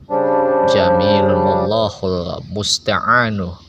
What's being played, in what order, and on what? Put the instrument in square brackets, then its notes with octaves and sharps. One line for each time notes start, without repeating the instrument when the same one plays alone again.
[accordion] C#3 G3 D4 [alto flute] C5